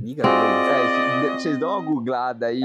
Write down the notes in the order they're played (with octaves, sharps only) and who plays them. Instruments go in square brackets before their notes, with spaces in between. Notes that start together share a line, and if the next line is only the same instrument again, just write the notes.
[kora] C4 [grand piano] F4 F#4 G#4 [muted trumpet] D5 [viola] D#5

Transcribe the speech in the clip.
Miga agora. É, vocês dão uma googlada aí.